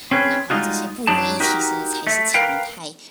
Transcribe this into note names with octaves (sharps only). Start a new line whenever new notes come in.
C4 C#4 G#4 B4
G3 G#3 D#4 F4 F#4
F#2 F#3 D4 D#4 A5
D#4 F#4 G4 A#4
A3 E5
A#4 B4 F5 G5